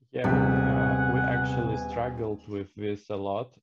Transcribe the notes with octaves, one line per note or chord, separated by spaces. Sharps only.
D#1 A#1 C3 G#3 B3 F#5 G#5